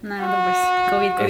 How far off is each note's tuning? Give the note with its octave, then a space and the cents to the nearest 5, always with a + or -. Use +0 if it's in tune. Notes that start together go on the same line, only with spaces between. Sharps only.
F#4 -30